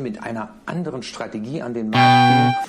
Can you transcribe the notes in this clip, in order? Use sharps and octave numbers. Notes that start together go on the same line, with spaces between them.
B2 G5